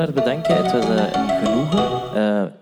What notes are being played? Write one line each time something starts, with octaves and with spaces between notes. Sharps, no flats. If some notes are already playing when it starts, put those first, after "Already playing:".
Already playing: E3
A3
E5
F#3 D#5
F#5
F#3 G#5
A5
C#4 F#5
E5
E4 C#5
G#4
B2 F#4